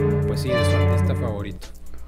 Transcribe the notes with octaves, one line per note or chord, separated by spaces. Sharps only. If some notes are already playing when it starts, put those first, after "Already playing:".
Already playing: F2 D3 G#3
F#2 D3 F#3 D5